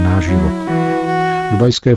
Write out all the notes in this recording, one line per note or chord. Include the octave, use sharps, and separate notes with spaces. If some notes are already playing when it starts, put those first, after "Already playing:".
Already playing: D#4
F#3 E4
E3 F#4
F#4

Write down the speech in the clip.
náš život. Dubajské